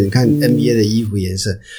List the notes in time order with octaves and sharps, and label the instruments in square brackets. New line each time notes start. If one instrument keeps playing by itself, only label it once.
[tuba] D3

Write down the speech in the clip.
你看 NBA 的衣服颜色